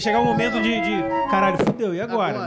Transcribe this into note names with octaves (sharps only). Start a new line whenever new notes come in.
C#5 G#5
E4
E5
E4
E4 F5
G5
C#5
A#5
C#4
C6